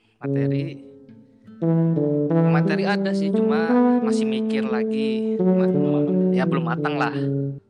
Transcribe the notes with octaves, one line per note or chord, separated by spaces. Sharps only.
C#3
E3
D3
E3
G3
A3
B3
A3
A3
F#3
D3
F#3
E3
D3
C#3